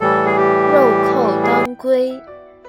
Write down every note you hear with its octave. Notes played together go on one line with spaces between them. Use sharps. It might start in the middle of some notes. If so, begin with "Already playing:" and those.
A2 E3 G3 A4
G#4
G4
G#4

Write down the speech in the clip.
肉蔻当归